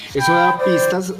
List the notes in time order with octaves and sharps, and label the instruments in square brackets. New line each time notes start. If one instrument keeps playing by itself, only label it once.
[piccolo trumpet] G5 [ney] B5
[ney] C5 [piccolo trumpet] D5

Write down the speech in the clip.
Eso da pistas.